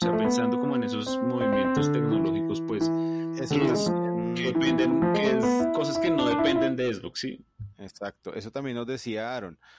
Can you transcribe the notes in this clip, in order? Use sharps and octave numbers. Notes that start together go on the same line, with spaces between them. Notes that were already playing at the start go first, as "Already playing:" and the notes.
F3
A3
B3
C4
C4
C4
C4
D3
E3
E3
D3
E3
G#3
F3
E3
E3
E3
E3
F3
G#3
A3
B3
E4
E4
E4
D4
D4
E4
F4
E4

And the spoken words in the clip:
sea, pensando como en esos movimientos tecnológicos, pues, eso que, también... que dependen, que es cosas que no dependen de Xbox, sí. Exacto, eso también nos decía Aaron.